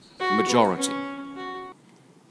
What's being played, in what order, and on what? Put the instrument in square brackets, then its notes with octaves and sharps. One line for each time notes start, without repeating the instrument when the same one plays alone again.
[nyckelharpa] F#4
B3
C#4
F#4